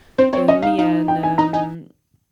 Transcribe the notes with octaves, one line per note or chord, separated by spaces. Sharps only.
C4 C5
C4 C#5
C#4 D#5
D#4 F5
D#4 F5
G5
G#5
D#4 A#5
D#4 G#5